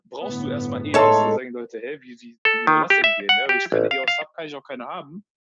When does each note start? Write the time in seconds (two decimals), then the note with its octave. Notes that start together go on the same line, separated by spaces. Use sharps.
0.23 G1 A2 B3
0.94 A2 G#3 B3 D#4 A4 C#5 A5 C6
2.45 A4
2.67 D#3
2.90 G4
3.04 E5
3.29 F#5
3.49 G4
3.72 A1
3.91 F5
4.08 F5